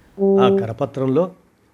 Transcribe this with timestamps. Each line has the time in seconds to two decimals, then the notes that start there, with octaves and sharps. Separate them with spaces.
0.20 G3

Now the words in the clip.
ఆ కరపత్రంలో